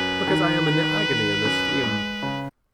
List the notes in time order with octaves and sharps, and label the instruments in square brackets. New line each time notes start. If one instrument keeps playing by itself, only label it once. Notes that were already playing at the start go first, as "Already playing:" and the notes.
Already playing: [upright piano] F#2 [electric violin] B4
[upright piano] D#3
D#3
D#3
F#2
G#3
C#3